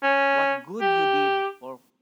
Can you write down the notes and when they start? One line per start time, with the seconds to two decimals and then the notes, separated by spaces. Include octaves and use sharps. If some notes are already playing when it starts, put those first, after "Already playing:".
0.03 C#4
0.81 G4